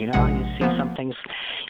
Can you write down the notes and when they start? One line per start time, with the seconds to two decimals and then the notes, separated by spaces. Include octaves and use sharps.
0.13 A#1 C3 G#3 F#5
0.61 F3 A#3 B3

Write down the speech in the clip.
You know how you see some things,